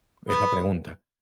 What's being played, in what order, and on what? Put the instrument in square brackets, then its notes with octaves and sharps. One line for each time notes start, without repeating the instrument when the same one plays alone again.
[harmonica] B3